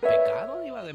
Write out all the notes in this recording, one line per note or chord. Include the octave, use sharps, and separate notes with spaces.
B4 C#5 E5